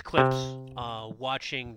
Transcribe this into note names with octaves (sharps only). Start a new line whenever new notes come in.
C3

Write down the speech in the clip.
clips, uh, watching